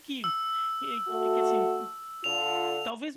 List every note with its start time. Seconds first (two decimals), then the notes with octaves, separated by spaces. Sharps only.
0.24 E6
1.08 A3 F#4
2.24 D3 F4 F7